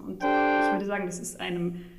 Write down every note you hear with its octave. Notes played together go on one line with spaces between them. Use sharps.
D4 G4 A4 C5 G5